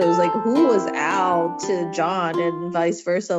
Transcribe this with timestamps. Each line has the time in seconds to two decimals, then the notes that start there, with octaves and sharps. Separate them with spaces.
0.01 A4 A5 A#5
0.23 C5
0.55 C4 E4 A#4 C5
1.10 D4 F#5
1.63 G3
2.34 F4